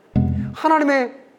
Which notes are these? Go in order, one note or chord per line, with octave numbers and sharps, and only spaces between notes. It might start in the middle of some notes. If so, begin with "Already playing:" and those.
F2 C3 G#3 B3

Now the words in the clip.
하나님의